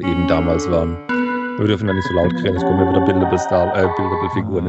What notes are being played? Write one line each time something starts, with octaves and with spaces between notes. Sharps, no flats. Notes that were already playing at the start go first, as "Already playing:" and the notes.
C#4
D3
B3 B4
B5 G#6
F3 B3
C#4 G4 C#5 F#5 A5
D#5 F#5 G5 A#5
G#4 A5 B5 C#6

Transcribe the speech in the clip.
eben damals waren. Wir dürfen da nicht so laut krähen, es kommen ja wieder Buildable, Star, äh, Buildable Figuren ah.